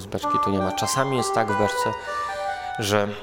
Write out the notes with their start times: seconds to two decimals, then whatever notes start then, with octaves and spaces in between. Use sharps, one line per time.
0.23 D4
0.60 G5
0.84 C6
1.17 G4
1.48 B4
1.81 A#5
2.07 D5
2.29 G5
2.47 F#5